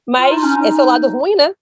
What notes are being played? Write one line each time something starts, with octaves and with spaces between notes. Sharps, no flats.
F4
D#4
C#4
D#4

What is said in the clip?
Mas esse é o lado ruim, né?